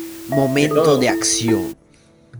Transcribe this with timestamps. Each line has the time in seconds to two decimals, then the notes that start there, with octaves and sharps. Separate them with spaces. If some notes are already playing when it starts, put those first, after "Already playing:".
Already playing: E4
0.32 E5
0.71 A4
1.09 E4
1.48 E4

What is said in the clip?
momento de, acción.